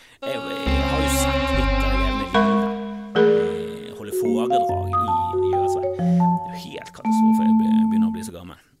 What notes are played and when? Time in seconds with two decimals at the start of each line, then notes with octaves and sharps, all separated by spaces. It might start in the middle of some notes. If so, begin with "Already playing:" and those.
0.23 C#4
0.67 C#2 C4
1.54 G1
2.34 G#3 A#4 E5 B5 C#6
3.15 E3 A3 G#4 A#4 D5 B5
4.12 F#4
4.25 A#3
4.50 F5
4.69 F#2
4.93 D#6
5.08 A5
5.33 F#4
5.53 G5
5.83 C#5
5.99 F3
6.20 A5
7.05 A3